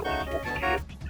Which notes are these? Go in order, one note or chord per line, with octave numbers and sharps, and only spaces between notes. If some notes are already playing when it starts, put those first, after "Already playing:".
C#3 A3 D#4 F#4 C#6 G6
C#4 D#5
D2 B2 A5
A#3 F#4 A#4 C#5 A#5